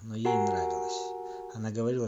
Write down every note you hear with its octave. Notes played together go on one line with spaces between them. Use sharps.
F#4 G4 A#4 F#5 G#5 A#5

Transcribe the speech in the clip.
но ей нравилось. Она говорила,